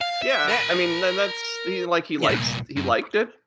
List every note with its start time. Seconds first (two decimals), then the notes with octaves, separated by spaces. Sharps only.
0.01 F5
0.22 E5
0.47 A#4 B5
2.29 C2 A#2
2.76 F#2